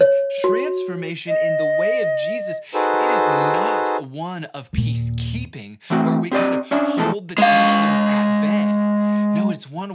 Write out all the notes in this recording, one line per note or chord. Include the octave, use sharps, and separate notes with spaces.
C#5
F#4
D#5
D#4 F#4 G#4 A4 B4 C5
D#2 A#2
E3 A3 C4 F#4
C4 G4 D5 D#5
C#4 D4 E5
F2 B2 E3 G#3 A3 A4
G#3 F5